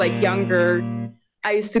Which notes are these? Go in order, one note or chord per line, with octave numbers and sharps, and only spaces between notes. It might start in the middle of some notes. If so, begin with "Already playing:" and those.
Already playing: A#2 G3 A#3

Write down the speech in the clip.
like younger, I used to